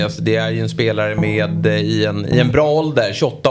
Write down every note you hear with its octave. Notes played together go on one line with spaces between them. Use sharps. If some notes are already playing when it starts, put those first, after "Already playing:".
Already playing: E3
E3
D#3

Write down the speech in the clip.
Alltså, det är ju en spelare med eh, i en, i en bra ålder, 28